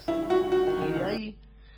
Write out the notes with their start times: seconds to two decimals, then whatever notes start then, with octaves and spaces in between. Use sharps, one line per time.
0.08 G2 E4
0.23 G2
0.30 F#4
0.37 G2
0.52 D#3 F#4
0.67 D#3
0.81 D#3
0.96 A#2